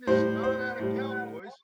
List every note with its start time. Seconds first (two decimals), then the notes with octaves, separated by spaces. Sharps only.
0.07 A2 G3 C5
0.43 C5
0.79 A2 G3